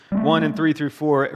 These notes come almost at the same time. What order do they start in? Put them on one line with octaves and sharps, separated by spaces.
G3 C4 A3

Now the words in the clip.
1 and 3 through 4.